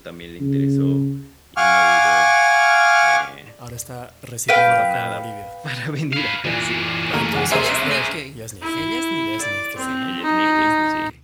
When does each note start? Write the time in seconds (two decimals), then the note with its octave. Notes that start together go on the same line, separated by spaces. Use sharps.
0.40 C#3
1.57 F5 F#5 G#5 C#6 D6 F6
4.48 B4 F5 G5
6.13 B4 F5
6.45 A#2 E3 D4
7.13 A3 A#3 A#4
7.33 G#4 F#5
7.51 D4 G#4 A#4 C5 E5
8.62 E4
9.42 D5
9.76 C4
10.22 D#4